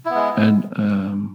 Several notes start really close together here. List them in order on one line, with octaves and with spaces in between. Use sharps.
E4 B3 G#3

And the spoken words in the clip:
En ehm,